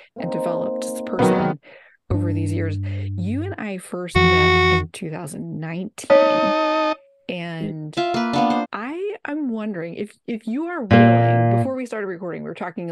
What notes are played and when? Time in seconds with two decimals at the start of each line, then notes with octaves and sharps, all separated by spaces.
0.16 A#3 C4 D#4
1.19 C3 D#3 F#3 G#3 B3 F#4 F#5
2.11 G2 D4
4.15 F2 E3 F3 F#4
6.10 D#4 C#5 D#5 A5
7.97 F4 E5
8.14 A#3 B4
8.33 A#3 B3 D4
8.50 C5
10.91 A#2 A#3